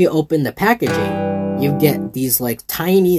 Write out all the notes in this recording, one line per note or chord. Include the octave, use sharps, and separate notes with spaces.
G2 E3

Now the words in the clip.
you open the packaging you get these like tiny